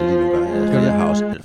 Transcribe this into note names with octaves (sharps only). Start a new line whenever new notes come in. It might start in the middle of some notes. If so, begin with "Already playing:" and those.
Already playing: F3
G#3